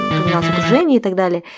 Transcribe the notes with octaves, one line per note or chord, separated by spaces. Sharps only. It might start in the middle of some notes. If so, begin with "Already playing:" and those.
Already playing: D5
D#3
E3
E3 E5
F3
E3